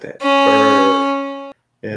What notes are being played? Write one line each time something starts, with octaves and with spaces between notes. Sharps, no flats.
C#4